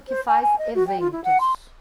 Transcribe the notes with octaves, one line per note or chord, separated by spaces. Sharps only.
C5
G#5
G#5
D#5
F#4
G5
F4
E4
F#5
C6